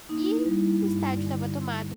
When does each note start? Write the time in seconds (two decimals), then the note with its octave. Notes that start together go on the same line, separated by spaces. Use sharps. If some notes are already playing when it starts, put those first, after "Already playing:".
0.09 A#3 D#4
0.33 E4
0.45 G3
0.57 E4
0.81 G2
1.17 D3